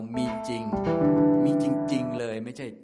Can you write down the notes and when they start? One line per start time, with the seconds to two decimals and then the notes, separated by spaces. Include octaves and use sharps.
0.14 A3
0.73 G3
0.86 E3
1.01 D3
1.16 D3